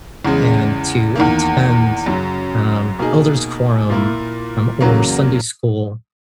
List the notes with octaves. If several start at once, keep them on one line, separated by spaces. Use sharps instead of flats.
E2 C#3 G#3
E2 D#3 A#3
F#2 C#3 F#3
B2 A#3 D#4 G#4
A#2 A#3 E4
E2 C#3 F#3 A#3